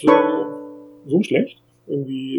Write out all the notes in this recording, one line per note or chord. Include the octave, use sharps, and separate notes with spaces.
D4 A4 B4 C#5 C#6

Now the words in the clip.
so, so schlecht. Irgendwie,